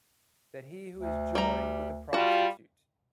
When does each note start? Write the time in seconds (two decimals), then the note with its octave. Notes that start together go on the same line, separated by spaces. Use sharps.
0.95 D2
1.35 G3 A#5
2.13 G3 F4 F#4 A5